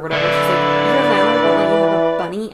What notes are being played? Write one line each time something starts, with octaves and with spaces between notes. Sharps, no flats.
D3 E4 B4 D5
E3